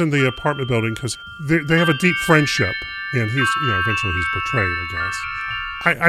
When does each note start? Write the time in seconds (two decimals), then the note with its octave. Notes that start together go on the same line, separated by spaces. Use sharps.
0.18 D6 F6 G7
1.70 F7
1.78 D6 G6 G7
2.04 C#7
2.30 A6
2.57 A6
3.37 C#6 E6 G6 F7
3.63 F7
3.90 E7
4.17 C#7
4.57 A6
4.96 D6 A6
5.00 F6
5.23 D7
5.51 F7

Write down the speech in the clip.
in the apartment building because they, they have a deep friendship, and he's you know eventually he's betrayed, I guess. I,